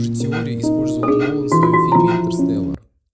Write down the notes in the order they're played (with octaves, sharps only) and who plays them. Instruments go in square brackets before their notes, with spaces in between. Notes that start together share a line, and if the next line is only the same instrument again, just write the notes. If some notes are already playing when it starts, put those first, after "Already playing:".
Already playing: [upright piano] A#2
A#3
D#4
[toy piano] A4
[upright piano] D4 [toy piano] G#4
[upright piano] E3 [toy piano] F#4
[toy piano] F4
F#4
E4
[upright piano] F3 [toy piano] F4
[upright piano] C#4